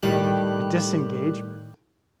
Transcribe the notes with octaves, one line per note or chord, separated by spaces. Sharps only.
A2 D#3 G3 G4 F#6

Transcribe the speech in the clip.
a disengagement